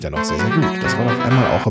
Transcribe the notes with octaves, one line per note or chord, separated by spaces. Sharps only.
A3 C5
C5
F#3 B4
G4
F#3 E4
C3 F#4
B3 G4
E4
C2 G4
G4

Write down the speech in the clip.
da noch sehr, sehr gut. Das waren auf einmal auch